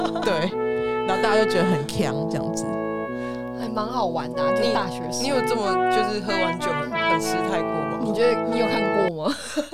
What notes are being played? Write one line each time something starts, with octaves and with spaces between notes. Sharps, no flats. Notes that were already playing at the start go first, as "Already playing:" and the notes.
Already playing: A2 E3
B4
B2 A4
A2 E3
C#5
B2
B2 C#5
A4
B2 F#4
E4
D4
A2 E3 E4
F#4
G4
A2 E3 A4
A4